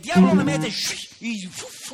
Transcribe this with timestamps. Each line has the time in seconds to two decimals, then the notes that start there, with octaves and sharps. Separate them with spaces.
0.15 F#3
0.23 C4
0.31 F#3
0.39 D3
0.46 D#3